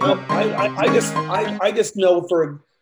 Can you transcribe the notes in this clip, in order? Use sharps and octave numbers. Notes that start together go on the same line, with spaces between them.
C3 C#6
D#3 G#3 C#4 C6
C3 C6
D#3 G#3 C#4 C#6
D#3 C6
A#5
G#3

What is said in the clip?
Um, I, I, I just I, I just know for